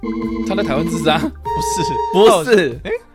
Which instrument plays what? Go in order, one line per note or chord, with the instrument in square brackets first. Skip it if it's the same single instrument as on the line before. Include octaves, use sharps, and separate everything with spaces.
[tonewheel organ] A3 A#3 C6 [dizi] E4
[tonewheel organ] G#4 A4 [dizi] A#5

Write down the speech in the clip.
他在台湾自杀，不是，不是，诶